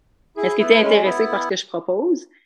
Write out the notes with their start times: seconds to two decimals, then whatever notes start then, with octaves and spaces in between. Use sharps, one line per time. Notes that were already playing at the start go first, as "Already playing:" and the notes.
0.37 E4 G#4
0.59 B3 E4
0.75 B3
0.81 G#3 C#4
1.04 B3 E4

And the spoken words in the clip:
Est-ce qu'il était intéressé par ce que je propose?